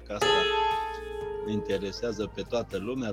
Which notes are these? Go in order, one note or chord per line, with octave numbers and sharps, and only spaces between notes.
G#4 A4